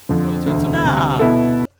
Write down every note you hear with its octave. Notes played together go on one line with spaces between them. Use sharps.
F2 D3 F3
E1 D2 D3
D2 C3 G3
B2 B3 E4 A4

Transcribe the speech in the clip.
Oder Transamericana? Na!